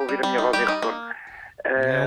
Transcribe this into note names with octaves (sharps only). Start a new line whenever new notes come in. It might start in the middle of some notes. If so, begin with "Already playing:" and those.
Already playing: G4
G3
G3
D#4
G3 G4
D#4
A#3